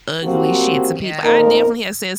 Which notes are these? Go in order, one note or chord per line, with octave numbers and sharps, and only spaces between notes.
F3 F#3 A#3 C4 F#4 G4
F2 A#2 A#3 D#4 A#4